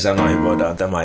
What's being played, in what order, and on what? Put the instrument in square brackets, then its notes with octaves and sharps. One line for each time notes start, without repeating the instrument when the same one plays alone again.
[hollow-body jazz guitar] D#2 D#3